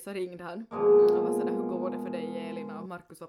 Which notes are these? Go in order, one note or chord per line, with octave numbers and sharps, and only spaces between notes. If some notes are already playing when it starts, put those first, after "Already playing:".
B2 F3 G#3 A#3